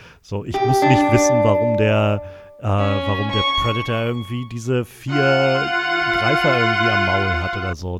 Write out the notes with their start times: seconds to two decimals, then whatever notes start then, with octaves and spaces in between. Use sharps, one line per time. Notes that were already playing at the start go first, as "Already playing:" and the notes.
0.54 G4
0.82 D4
2.78 C#4
3.31 C#6
5.08 F4 F#5